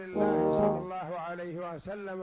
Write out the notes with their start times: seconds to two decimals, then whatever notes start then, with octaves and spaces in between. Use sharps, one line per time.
0.13 D#2 D#3 G#3
0.55 G#3